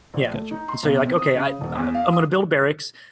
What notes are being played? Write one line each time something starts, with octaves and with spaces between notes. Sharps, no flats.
A#1
A3
D#4
C6
B1
C4
D#6
C#3
D#1
E2
F5
D#6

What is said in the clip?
Yeah. gotcha. And so you're like, okay, I, I I'm going to build barracks.